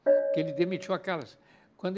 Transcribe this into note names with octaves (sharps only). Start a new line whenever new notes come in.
D4 C#5 D#5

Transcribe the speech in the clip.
que ele demitiu a Callas. Quando